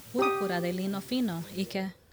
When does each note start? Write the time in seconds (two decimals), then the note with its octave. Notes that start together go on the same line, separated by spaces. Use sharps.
0.19 G4 D#6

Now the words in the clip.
púrpura de lino fino y que